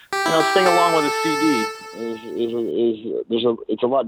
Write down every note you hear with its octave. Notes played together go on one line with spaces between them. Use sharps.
G4
E4
G4
A4